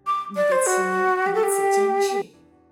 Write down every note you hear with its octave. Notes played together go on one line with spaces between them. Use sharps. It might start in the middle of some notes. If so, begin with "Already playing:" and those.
D6
D5
C5
F#4
G4
A4
G4